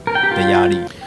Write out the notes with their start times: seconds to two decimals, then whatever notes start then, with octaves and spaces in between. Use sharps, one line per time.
0.07 A#4
0.15 G5
0.23 G4
0.32 F4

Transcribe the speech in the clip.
的压力。